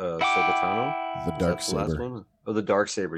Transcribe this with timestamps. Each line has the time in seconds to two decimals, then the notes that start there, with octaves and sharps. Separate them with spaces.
0.21 E4 F#5 G5 D6